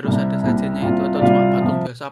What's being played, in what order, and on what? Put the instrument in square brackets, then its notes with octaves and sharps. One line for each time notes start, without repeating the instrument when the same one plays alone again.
[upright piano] C2 C3 G3
C2 C3 G3
C2 C3 G3 F4 F5
D5
C2 C3 G3 F4 F5
C3 F3